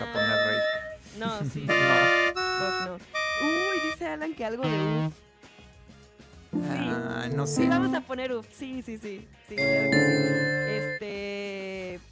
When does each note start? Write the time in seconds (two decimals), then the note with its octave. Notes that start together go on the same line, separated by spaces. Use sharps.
0.14 D#5 E6 A6
1.69 F4 D5 D#5 F5
2.36 F#4 E6
3.14 D#5 D6
4.64 D#3
6.53 F3 D4
6.87 A#3 E4
7.30 D3
7.56 D#1 C4 D#4
9.58 A2 C#3 C#5 C7
9.92 D3 C5 A6